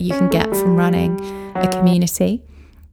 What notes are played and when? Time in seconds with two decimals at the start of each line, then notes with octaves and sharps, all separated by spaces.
0.10 C#4
0.31 A3
0.52 G3
1.55 F#3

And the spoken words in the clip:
you can get from running a community.